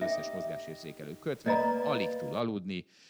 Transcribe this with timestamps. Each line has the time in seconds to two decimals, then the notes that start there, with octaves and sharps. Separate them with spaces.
0.01 D#4 G4 D#5 E5
1.46 A#3 B4 D5 D#5 A#5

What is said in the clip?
összes mozgásérzékelő kötve, alig tud aludni.